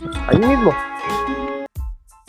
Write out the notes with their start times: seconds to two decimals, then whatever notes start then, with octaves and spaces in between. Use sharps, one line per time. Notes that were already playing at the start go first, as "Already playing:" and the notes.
Already playing: E4
0.15 C#4
0.42 G#4 C#5 G#5
0.71 C#4
0.99 G#4 C#5 G#5
1.27 C#4 G#4